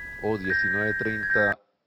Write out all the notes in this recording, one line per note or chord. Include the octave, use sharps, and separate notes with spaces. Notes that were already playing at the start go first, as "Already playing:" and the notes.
Already playing: B5 G6 G#6 B6
G#6
G6 A#6
G#6
G6 A#6